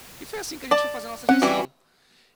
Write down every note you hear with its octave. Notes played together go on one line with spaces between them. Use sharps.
D5 A5
C4 C#4 F#5
E3 G3 F#4 G#5 C#6